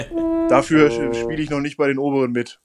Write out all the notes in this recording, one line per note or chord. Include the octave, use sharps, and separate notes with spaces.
E4
A#2